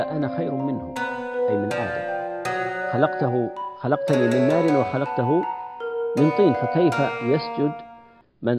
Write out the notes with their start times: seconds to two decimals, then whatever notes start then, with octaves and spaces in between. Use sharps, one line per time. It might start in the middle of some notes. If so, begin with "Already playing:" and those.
Already playing: C4 D5
0.22 F5
0.60 A#5
0.96 B3 A#5
1.34 B4
1.71 F3 D5
2.08 G5
2.45 F#3 D#6
2.82 D5
3.20 G5
3.57 B5
3.94 C#5
4.08 A3
4.13 G#3
4.31 A3 C#5
4.50 B3
4.68 B3 F#5
5.06 A5
5.43 A#5
5.80 A#4
6.17 B3 D5
6.55 F5
6.92 A#3 F6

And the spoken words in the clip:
أنا خير منه أي من آدم خلقته خلقتني من نار وخلقته من طين فكيف يسجد من